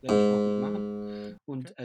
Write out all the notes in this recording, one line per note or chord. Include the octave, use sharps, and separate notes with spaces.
G#2